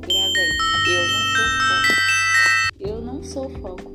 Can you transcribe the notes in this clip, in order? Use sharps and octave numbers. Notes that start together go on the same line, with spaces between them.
G7
A#6
E6
E7
G7
G6
E6
B6
E7
A#6